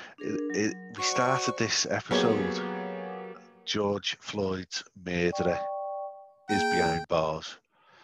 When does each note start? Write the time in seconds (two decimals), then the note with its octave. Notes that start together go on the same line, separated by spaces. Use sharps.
0.18 D4 G#4 A#4
0.50 F#3
0.98 F#4 C5 D5 G#5 C#6
2.11 F#3 A#3 B3 G4 G#4 C#5
5.32 D5 G5 C#6
6.50 A#3 G#4 G5